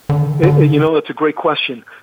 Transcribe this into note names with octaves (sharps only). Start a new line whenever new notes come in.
D3
D#3
D3
C#3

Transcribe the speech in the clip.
It, it- you know, that's a great question,